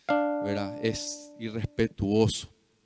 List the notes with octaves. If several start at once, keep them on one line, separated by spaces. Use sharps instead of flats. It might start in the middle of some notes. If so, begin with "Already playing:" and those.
D4 F5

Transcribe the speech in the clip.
¿verdad? Es irrespetuoso,